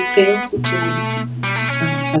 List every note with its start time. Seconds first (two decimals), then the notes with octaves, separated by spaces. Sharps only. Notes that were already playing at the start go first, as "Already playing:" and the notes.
Already playing: B3
0.65 A3
1.44 G3
1.56 A3
1.68 C#4